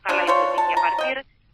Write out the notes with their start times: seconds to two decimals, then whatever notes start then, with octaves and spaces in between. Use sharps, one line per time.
0.09 C#3 F3 D4
0.27 F4 C5 C#5
0.58 A5
0.77 A#5
0.98 D#5 G5